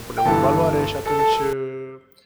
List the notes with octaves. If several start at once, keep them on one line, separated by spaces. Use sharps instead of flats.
G5
G1 G2 E3 A4 A5
A4 A5
A4 A5
A4